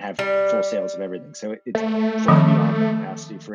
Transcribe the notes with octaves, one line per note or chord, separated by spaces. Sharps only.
G3
A3
D#3 F3 C4